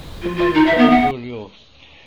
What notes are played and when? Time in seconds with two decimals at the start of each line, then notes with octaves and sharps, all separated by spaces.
0.22 F4
0.36 F4
0.54 D#4
0.66 E5
0.78 B3
0.90 F#5